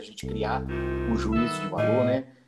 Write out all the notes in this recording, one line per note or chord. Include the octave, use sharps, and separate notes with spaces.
C2 A4
G#2 C3 D#3 F4
D#3 B3 A4 E5
A2 F3 G3 G#4 D#5